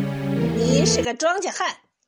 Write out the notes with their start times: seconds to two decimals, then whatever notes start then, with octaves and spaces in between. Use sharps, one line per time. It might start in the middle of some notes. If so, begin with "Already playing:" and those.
Already playing: C#3 G3 C#4
0.33 E2 E3 A#3 A#4
0.61 A4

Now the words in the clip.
你是个庄稼汉。”